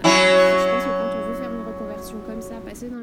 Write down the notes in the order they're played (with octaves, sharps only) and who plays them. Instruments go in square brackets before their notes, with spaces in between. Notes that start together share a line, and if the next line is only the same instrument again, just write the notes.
[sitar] F#3 C#4 E4